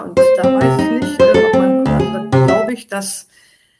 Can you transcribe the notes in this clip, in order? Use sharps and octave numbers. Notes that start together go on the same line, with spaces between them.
C5
C4
C3
D#4
D4
C5
A4
C4
D2
G#4
C3
E5